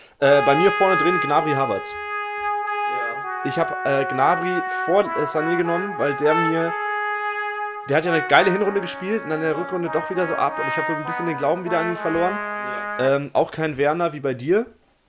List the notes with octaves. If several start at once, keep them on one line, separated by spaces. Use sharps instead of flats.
G#4
G#4
G#4
F#4
E4
F#4
G#4
G#4
A4
G#4
F#4
D#4
C#4
D#4
C#4
D#4
B3
A3
G#3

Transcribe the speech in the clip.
Äh, bei mir vorne drin Gnabry Havertz. Ja. Ich habe äh, Gnabry vor äh, Sané genommen, weil der mir. Der hat ja eine geile Hinrunde gespielt und dann in der Ja. Rückrunde doch wieder so ab und ich habe so ein bisschen den Glauben wieder an ihn verloren. Ja. Ähm, auch kein Werner wie bei dir.